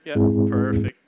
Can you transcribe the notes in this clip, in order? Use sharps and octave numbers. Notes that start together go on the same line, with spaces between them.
G#2 G#3 C4 E4 G#4